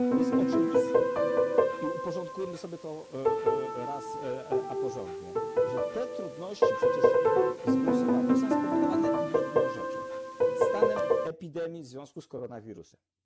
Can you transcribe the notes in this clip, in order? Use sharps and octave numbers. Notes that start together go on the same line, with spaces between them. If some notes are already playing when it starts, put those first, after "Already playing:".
Already playing: B3
C4
C4
E4
B4
C5
D5
B4
C5
A4
A4
G4
A4
B4
D5
C5
B4
C5
B4
A4
F#4
C4
B3
B3
C4
D4
E4
D4
E4
D5
D5
C5
C5
B4
C5
C5
D5
C5